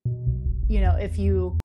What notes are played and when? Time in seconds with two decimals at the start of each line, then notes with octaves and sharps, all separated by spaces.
0.05 B2
0.27 B1
0.46 D#1
0.63 G#1
0.85 E2
1.34 E2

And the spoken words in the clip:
you know if you